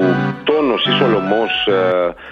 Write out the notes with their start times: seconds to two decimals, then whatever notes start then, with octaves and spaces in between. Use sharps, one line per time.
0.01 C#3 G3 B3 F#5
0.51 C#5
0.56 D5
0.85 D3 G3 B3 E5
1.16 E5
1.26 F#5
1.69 B2 F#3 A3 G5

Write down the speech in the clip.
τόνος ή σολομός ε,